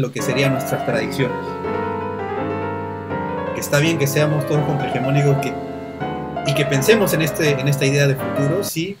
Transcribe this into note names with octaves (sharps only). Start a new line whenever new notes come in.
F2 D3 G3 C4 C#5
D#5
E5
F5
F#5
F5
F2 C#3 F#3
B4
A#4
A#4
A4
G2 D#3 G#3 B3 A4
A#4
B4
B4
G4
G#4
G2 D#3 G#3 C4 A4
A4
A#4
F2 D3 G3 C4 A#4
B4
C#5
C5
A2 E3 G#3 C#4
C#5
C5
D#5
D5
E2 C#3 F#3 A3 C4 F#5
G5
F#5
F5
E5
F5
F2 C#3 F3 A3 C4 E5
F5
D#2 D3 F3 G#3 B3 F#5
F5
E5
D#5
E5
C2 B2 G#3
B4
C5
C#5
D5
D#5
B2 G3 C4 E5
D#5
G#2 D#3 G3 A#3 C#4 D5
D#5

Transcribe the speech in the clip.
lo que serían nuestras tradiciones. Que está bien que seamos todos contrahegemónicos, que y que pensemos en, este, en esta idea de futuro, sí,